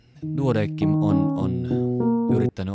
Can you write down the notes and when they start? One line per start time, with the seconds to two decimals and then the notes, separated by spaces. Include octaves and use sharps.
0.22 D#3
0.52 D#3
0.82 D#3
1.10 C#4
1.40 B2
1.71 B2
2.00 A#3
2.29 B2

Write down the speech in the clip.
Duodeckim on, on yrittänyt